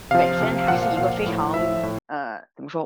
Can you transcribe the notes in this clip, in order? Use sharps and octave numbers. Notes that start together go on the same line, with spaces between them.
C3 F3 F5
C3 F3
A#2 F3 F#5
F5
A#2 F3 F5
A2 F3
A2 F3 E5
A2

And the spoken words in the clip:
本身它是一个非常呃怎么说？